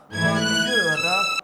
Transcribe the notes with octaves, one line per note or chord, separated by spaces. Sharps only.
G#2 E3 A3 E4 G#6
F#6
G#6
E6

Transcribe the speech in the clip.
på att göra